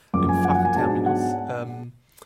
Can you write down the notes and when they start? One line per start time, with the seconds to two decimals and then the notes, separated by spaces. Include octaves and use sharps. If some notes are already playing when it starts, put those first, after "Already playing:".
0.14 F#1 F#2 F3 D6
0.29 G#5
0.45 F#5
0.50 G#5
0.55 F#5
0.65 G#5
0.76 G#2 F#3 B3 D4 A5
1.06 F#5